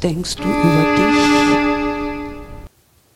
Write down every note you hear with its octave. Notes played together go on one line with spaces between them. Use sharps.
D4 G#4